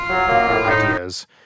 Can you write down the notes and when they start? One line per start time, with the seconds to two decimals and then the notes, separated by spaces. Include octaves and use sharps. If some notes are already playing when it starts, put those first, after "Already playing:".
Already playing: F4
0.09 F#3
0.28 A#3
0.48 A2
0.68 D#4